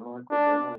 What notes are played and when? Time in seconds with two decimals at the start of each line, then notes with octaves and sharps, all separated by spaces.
0.31 D4